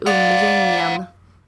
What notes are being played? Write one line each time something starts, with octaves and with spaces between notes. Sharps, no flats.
C5 D5 F5 F#5